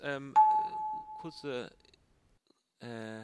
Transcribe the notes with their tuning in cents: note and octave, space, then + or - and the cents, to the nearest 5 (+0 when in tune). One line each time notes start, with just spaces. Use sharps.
A5 -40